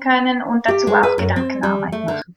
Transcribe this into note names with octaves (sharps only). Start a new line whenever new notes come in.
G4
G#3
B4
F#2
C4
G3
A3
D3